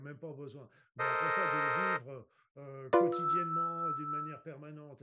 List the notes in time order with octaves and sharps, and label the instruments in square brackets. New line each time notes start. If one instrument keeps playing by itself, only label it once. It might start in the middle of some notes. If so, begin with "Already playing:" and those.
[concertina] A4 A#4 C5 D#5
[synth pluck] F4 B4 D5
[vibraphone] E6